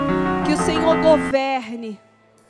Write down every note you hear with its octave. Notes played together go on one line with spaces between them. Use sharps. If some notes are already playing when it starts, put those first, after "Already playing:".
Already playing: D#3 C#4
F#3
F#4
F3
F2
F2
F2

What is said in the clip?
que o Senhor governe